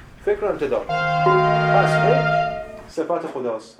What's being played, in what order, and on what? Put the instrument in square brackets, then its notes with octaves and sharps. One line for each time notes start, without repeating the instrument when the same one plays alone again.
[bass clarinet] D#3 [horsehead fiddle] C5 [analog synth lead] F5
[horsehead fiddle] A3 D#5 [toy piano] F#4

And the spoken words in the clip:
فکر و امتداد. پس فکر صفت خداست.